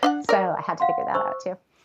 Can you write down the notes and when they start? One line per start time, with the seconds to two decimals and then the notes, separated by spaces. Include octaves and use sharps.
0.03 D4 F5 F#5
0.29 A#4 D5
0.80 F5 F#5 C6
1.15 C5 C#6 E6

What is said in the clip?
So I had to figure that out too.